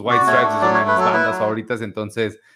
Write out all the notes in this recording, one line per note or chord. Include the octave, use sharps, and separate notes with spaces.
F#4 D5
A3 C#5
D4
F#3 D5
C#5
A3
B4
F#3 A4
E4 B4
F#3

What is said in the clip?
White Stripes es una de mis bandas favoritas, entonces,